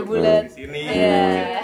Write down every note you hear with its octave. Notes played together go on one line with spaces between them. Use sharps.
E2
F#2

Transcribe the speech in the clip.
bulat. di sini Iya. gitu. Maksudnya